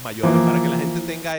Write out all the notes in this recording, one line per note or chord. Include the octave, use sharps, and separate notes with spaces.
E3 F3 A#3